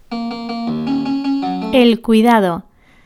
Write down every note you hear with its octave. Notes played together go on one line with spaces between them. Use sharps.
A#3
A#3
A#3
D#2
C#4
C#4
C#4
F#3
A3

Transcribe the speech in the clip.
El cuidado.